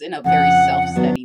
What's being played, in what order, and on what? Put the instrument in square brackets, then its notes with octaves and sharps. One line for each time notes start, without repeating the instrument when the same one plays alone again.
[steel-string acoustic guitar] F2 C#3 F3 [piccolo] F#5
[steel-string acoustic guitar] D#3 F#3 B3 D4 F#4